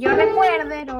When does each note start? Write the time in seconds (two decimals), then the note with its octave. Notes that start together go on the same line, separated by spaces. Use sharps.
0.06 G4
0.12 G#4
0.19 A4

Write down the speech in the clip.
yo recuerde,